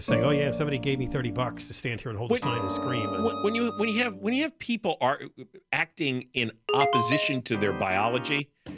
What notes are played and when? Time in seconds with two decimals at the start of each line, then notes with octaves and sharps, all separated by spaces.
0.08 A#1 A#3 C#5 D5
2.42 G2 A3 A#3 C#4 D#6
6.69 G#4
6.81 F5
6.93 C6
7.12 D#5
7.23 E7
7.54 D3 G3 B3 D#4 G4 C5
7.90 A#3 C#4 D#4 F4 G4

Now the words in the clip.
say, "Oh yeah, somebody gave me thirty bucks to stand here and hold a sign and scream." And when, when you when you have when you have people are acting in opposition to their biology,